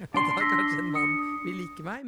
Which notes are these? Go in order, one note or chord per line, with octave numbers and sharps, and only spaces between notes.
D4 C6
E6 A#6 B6
D#6 C#7